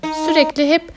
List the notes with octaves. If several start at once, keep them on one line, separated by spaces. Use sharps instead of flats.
D#4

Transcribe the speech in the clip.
Sürekli hep